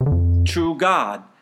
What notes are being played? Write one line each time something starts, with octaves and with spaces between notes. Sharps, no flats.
C3
D3
F2